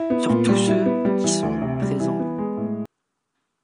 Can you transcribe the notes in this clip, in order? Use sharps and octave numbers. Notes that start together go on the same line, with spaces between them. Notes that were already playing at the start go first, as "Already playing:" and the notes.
Already playing: E4
B3
A#2
G3
E4
B3
G3
E3
D2
C3
G3
E3
B3
G#3
A2